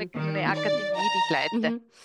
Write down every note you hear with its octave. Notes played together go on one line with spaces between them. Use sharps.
D#3
D5
A#5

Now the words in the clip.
eine, eine Akademie, die ich leite. Mhm.